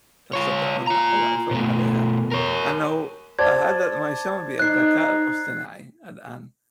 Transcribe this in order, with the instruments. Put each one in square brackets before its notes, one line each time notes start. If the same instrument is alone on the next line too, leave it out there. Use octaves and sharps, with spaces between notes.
[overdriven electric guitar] F4 C#5
F4 A#5
B2 A3
A#4 C#5
[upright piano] C5 D5 A5 [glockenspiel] G#6 A6
[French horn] D#4 [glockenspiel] F#6 C7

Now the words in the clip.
تستطيعون العثور عليها أنه هذا ما يسمى بالذكاء الاصطناعي الآن.